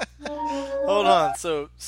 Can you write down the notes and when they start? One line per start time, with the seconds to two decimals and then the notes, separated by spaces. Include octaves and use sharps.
0.20 D4
0.36 A#5
0.49 C#4
0.64 C#5
0.81 D4
1.02 F5
1.20 G5